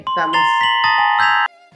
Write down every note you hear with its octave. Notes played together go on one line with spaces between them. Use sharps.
C6
A#5 C6 A6 C7 F7 G7
B6 F#7
A5 A#5 D#6 A6 A#6
G#5
E6 G6 G#6 B6 F7